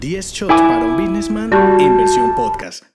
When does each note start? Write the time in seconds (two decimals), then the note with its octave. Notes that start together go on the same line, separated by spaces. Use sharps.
0.49 E4 G#5 D6
1.52 G3 F#4 A5